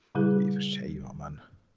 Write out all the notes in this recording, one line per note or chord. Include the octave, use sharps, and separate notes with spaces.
A#2 C#3 G3 E4 G#4